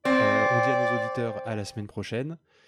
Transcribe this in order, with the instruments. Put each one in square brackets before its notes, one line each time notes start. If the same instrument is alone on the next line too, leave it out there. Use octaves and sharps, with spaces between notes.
[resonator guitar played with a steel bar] C4 [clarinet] D5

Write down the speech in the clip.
On dit à nos auditeurs à la semaine prochaine.